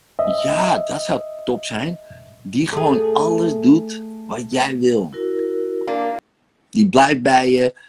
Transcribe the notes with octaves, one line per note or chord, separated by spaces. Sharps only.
D#5 E5
A3 G#4
E4 F#4 A#4
A#3 D4